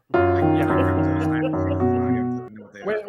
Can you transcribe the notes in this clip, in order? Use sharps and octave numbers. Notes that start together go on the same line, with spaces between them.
F#2 F4
D#3
F#2
D#3
D#3
F#2
B2 F#4
B2